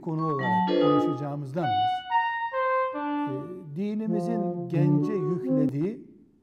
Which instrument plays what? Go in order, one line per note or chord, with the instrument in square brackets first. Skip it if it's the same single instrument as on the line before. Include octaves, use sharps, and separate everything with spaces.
[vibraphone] C#6
F#3 F#5 A5
D4 F4 A4 B4 C5 D#5
D4 F4 G#5 D#6
[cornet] F#5
A#5
C5
D4
[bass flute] F3
D3
F#4
C4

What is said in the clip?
konu olarak konuşacağımızdan biz e, dinimizin gence yüklediği